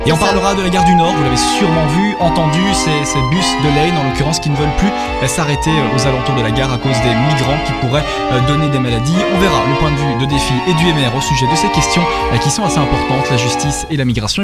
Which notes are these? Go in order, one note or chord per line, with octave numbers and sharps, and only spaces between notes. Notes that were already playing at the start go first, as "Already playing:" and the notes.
Already playing: A#3 C#4 E4 G4
E6
D6
G#5
B3 D#4 G4
G#5
A5
A5
C4 D#4 G4 A#5
B5
C6
C6
C4 F4 G#4 B5
G5
A5
B3 D4 F#4 A4 G5
G#5
A5
A#5
A3 D4 G4 A5
G5
A3 C#4 E4 G#4 F5
D4 G4 D#5
D5
D5
A#3 C#4 F4 D#5
E5
F5
G#5
A3 C#4 F#4 A5
A#5
A5
A#5
A#3 D4 G4 A#5
C6
C#6
G#5
B3 D4 F#4 A4 G#5
A5
A5
G#5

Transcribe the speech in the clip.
Et on ça. parlera de la gare du Nord, vous l'avez sûrement vu, entendu, ces, ces bus de Lane en l'occurrence qui ne veulent plus euh, s'arrêter euh, aux alentours de la gare à cause des migrants qui pourraient euh, donner des maladies. On verra le point de vue de Défi et du MR au sujet de ces questions qui sont assez importantes, la justice et la migration.